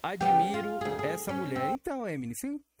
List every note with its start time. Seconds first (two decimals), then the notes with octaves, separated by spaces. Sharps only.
0.21 C#3 B3 G4
0.54 F4
0.81 D2 G#4
0.99 G#4
1.29 C#4
1.56 C4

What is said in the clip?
Admiro essa mulher. Então, Emily, sim.